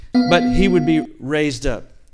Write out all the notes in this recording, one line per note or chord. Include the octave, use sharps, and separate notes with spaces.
B3 F5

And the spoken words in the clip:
but he would be raised up.